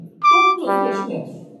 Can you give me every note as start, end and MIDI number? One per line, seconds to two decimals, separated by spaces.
0.24 0.51 86
0.67 1.02 55